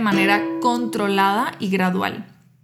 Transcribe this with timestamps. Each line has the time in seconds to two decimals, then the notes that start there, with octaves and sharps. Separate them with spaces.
0.12 E4 B4 C#5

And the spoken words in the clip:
manera controlada y gradual,